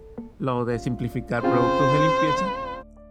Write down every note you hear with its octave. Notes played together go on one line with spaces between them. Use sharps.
C#3 C4 F4 C5